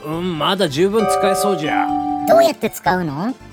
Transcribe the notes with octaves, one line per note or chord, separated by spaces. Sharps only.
G4 C#5 D5 F#5 D6 D#6
D4 F#5 G5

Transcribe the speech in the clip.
うんまだ十分使えそうじゃ。どうやって使うの？